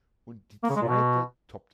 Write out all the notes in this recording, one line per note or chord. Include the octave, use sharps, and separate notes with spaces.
A#3
C#3
G#3
A#2
B2